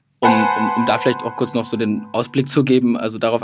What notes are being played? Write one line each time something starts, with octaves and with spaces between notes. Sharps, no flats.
B4 C5 F#5 G#5 A5 B5